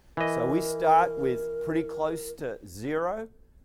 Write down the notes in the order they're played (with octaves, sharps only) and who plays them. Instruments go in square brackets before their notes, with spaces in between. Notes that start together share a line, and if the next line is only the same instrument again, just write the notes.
[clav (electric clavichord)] E3 D#5 [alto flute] A#4